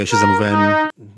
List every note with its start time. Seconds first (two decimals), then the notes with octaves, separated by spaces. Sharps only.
0.12 A#4
0.52 D#4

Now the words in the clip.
Ja się zamówiłem